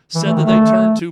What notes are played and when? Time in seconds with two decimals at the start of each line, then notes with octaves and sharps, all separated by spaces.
0.15 E3
0.25 A3
0.35 D#3
0.46 A3